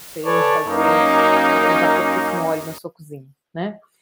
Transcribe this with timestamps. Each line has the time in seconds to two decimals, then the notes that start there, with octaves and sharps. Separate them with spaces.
0.25 A4 B4 C#5 D5 G#5 A5
0.67 F#2 A#3 C#4 D#4